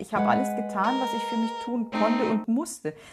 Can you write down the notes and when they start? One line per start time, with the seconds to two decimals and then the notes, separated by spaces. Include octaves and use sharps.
0.15 G#3 B4 F#5
0.84 A#4
1.92 A3 C4 D#4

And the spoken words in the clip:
Ich habe alles getan, was ich für mich tun konnte und musste.